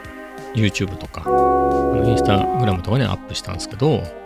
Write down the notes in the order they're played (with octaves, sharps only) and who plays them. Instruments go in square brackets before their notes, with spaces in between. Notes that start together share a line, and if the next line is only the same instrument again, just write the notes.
[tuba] C#2 [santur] F#4 [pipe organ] B4